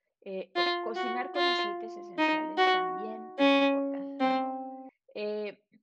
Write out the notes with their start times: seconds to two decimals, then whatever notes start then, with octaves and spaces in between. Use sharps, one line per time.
0.56 F4
0.96 F#4
1.36 F4
2.18 D#4
2.57 F#4
3.39 C#4
4.20 C4